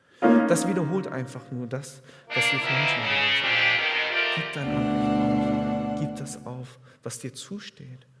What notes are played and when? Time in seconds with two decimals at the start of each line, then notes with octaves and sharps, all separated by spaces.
0.22 A#3 C#4 D#4 F4
2.30 A#3 D4
2.62 B2 E3 F3 A#3 B3 E4
2.99 C#3
3.41 G#3 A#3 C4 D4 F4 G4
3.78 B2 D#3
4.10 A3 C4 F4 G4 A#4 D5
4.63 D2 B2 D4 F#5